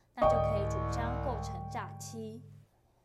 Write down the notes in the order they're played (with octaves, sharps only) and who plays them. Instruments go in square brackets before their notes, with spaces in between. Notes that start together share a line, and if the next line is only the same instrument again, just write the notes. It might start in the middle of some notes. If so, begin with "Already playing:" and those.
[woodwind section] C2 [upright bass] G#2 D3 [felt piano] D5 G5 C#6 [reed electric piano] D#5